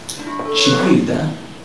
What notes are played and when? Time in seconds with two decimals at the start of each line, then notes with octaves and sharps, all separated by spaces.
0.19 D4
0.26 E4 C#6
0.45 A4
0.58 C#5
0.65 B4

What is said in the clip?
ci guida